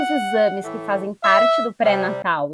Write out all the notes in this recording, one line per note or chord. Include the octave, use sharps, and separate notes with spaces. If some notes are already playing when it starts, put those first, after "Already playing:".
Already playing: F#5
A2 E3 A3
E5
C3 G3